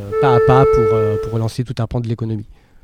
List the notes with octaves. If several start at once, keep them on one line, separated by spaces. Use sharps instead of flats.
A4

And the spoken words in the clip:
pas à pas pour, pour relancer tout un pan de l'économie.